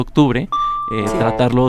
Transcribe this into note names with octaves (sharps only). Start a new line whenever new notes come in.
D6
A2 A3